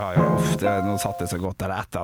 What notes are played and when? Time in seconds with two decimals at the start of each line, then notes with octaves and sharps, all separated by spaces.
0.16 D2 E3 F3 G#3 C5
0.64 C5 F5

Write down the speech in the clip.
var jo Uff, det, nå satt det så godt der etter.